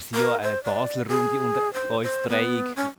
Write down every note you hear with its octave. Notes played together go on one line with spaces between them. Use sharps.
A#4
C5
D5
G#4
C5
C5
B3
C#4